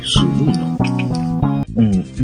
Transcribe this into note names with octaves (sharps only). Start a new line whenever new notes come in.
C#3 G#3 C#4
E3 B3
B2 F#3 C#4
E3 B3
C#3 G#3 C#4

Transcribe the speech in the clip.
すごいな。うん。